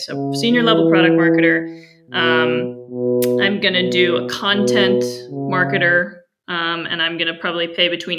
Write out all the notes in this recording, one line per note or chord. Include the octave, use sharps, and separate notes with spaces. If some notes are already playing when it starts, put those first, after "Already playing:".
C#3
E3
B2
B2
B2
B2
C#3